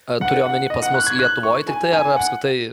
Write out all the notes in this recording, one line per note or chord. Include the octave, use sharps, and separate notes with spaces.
F#5
F#5
D#5
F#5
F#6
G#6
F#6
C#6
G#5
G#5
F#5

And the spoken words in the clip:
Turiu omeny pas mus Lietuvoje tik tai, ar apskritai,